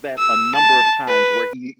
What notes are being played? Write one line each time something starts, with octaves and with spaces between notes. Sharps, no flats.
E6
A5
B4